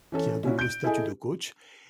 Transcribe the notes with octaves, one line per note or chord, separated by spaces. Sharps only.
E3 C#4 A4
A#2 C#4 E4 F#4
G6 D7
E4 G#4 A4 D#5 G#5